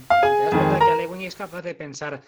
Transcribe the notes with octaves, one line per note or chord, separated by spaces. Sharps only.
F5
G#4 G#5
F2 D#3 G#3
A#4 A#5